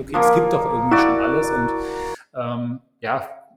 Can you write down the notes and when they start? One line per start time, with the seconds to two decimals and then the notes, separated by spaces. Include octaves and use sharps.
0.14 F3 A#3 A#4
0.91 E4 F#4 D5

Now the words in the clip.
okay, es gibt doch irgendwie schon alles und ähm, ja,